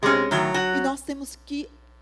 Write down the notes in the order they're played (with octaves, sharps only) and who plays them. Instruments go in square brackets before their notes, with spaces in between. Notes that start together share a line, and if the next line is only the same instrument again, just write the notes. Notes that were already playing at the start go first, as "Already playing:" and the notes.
[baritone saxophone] C3 [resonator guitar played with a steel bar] G#3 C#4
[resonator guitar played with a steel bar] A2 D#3 [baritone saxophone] F#3
[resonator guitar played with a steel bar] F#4